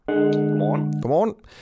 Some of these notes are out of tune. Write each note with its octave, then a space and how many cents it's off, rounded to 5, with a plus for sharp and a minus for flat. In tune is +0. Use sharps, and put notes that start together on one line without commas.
D3 +35 G#3 +0 F#5 +0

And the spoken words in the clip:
Godmorgen. Godmorgen.